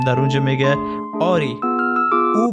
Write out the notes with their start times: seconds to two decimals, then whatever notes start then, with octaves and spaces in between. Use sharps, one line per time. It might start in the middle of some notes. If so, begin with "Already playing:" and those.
Already playing: A5
0.15 A3 D4 A4
0.64 A3 D4 G#4 C6
1.13 A3 D4 G#4
1.62 B3 F4 G#4 E6
1.79 F6
1.96 E6
2.12 B3 F4 G#4 D6